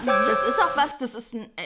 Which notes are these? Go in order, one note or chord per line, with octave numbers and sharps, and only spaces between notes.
C5 C#5 G5 D6 E6 G#6